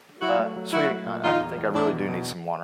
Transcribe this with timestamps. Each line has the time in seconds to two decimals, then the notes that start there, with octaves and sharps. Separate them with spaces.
0.21 F#3 E4 F#4
0.39 A3
0.56 F#3
0.73 F#3 E4 F#4
0.90 A3
1.06 A#2
1.23 E2 D#4 F4
1.40 E2
1.58 E2
1.74 E2 D4 E4
1.91 B2
2.08 B2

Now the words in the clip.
Uh, sweetie, I think I really do need some water.